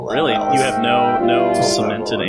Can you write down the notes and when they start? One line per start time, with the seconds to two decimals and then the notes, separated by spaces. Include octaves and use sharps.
0.13 G#2 D#3 E5 G5
1.18 G3 A#3 E4 F4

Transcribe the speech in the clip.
Like, really, Alice. you have no no cemented 501.